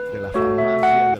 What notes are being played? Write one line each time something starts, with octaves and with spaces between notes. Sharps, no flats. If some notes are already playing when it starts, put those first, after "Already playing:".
Already playing: B4
A3 F#4 A4 C#5
E5
F#5